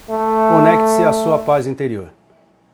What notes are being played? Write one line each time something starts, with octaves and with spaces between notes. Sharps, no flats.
A3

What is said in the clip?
Conecte-se à sua paz interior.